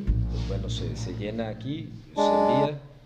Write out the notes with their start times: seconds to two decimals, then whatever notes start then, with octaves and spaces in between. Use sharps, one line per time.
0.07 A#1 A2
2.17 G#3 D4